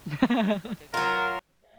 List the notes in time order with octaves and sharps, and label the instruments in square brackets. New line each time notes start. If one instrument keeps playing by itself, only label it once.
[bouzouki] F#3 F4 [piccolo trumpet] A#4